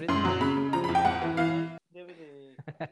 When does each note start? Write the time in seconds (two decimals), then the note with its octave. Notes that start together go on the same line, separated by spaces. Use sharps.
0.09 F#2 C6
0.25 F#3
0.41 C#3 B5
0.57 C#3
0.73 F3 A#5
0.84 B5
0.89 F2
0.95 G5
1.05 G#2 F#5
1.22 E3
1.37 E3 F5